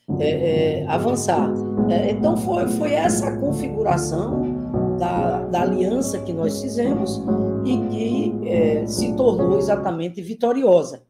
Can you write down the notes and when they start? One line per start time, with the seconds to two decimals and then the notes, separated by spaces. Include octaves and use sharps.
0.08 G#1 F#2 D3 F3
0.50 G#1 F#2 D3 F3
0.94 G#2 G#3 B3 F#4
1.36 G#2 G#3 B3 F#4
1.77 B1 A2 G#3 B3
2.20 B1 A2 G#3 B3
2.61 B1 A2 F3 G#3 B3
3.04 B1 A2 F3 G#3 B3
3.47 D2 D3 F3 A3
3.89 D2 D3 F3 A3
4.31 B1 B2 F#3
4.74 B1 B2 F#3
5.16 B1 B2 F#3 C#4 G#4
5.58 B1 B2 F#3 C#4 G#4
6.00 G#2 G#3 C#4
6.42 G#2 G#3 C#4
6.85 A1 G#2 F#3 C#4
7.27 A1 G#2 F#3 C#4
7.69 A2 G#3 B3 F4
8.11 A2 G#3 B3 F4
8.53 B1 A2 F3 G#3 D4
8.96 B1 A2 F3 G#3 D4
9.38 C#2 B2 F#3 C#4 G#4